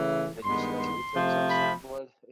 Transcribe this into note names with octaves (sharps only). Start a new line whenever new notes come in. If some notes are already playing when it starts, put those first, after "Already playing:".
Already playing: C#3 E3 A3
G2 D#3 G#3 B3 C6
C6
C3 F3 A3
B5